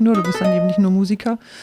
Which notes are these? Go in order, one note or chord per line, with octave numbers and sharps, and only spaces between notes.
D#4
B4
A4
D#5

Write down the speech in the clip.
nur, du bist dann eben nicht nur Musiker.